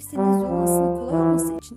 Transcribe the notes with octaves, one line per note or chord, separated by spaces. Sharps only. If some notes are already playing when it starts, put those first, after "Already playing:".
G3
F3
E3